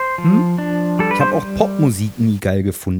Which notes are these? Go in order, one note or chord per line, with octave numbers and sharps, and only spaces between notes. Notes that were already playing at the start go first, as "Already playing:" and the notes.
Already playing: C5
F3
D4
G3 A4
B4
C5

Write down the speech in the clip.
Hm? Ich habe auch Popmusik nie geil gefunden.